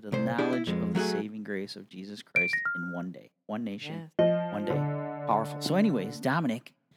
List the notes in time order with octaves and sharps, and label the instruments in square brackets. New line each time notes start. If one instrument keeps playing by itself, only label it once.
[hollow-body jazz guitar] C2 C5
D4 E4 G4 G#4 D5
E4
F2 G#3
F#3 A3 F#4 G#4
[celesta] D7
A#6
F6
[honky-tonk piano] F3 [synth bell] D#5
[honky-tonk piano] D3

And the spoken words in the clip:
the knowledge of the saving grace of Jesus Christ in one day. One nation, Yes. one day. Powerful. So anyways, Dominic